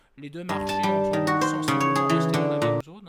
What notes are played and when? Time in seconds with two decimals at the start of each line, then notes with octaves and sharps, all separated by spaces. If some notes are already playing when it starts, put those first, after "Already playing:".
0.49 G2
0.69 A5
0.83 G3
1.13 D#3
1.27 F#4
1.41 C5
1.68 C#3
1.80 C#5
1.95 G#4
2.09 E3
2.34 D3
2.62 A#2